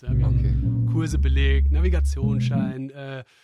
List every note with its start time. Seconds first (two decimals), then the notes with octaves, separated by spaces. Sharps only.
0.07 B1 A2 C3
0.62 A#2 F#3 C#4
1.11 C#2
2.22 B2 G#3
2.54 E3 G3 A3 C#4